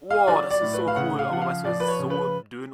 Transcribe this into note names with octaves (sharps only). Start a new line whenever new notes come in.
F5
F#3 D5
D5
A2
B4
F5
C#3 F#5
F5
F3 F#5
F5
F3 D5
B4
C#5
C#3
B4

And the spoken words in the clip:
oh, das ist so cool, aber weißt du, es ist so dünn